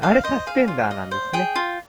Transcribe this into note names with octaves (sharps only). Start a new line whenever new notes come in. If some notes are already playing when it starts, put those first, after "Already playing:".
D#5 F5
C5 D#5
G#4 F5
F4
D#5
C5
G#4 G5
F4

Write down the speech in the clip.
あれサスペンダーなんですね。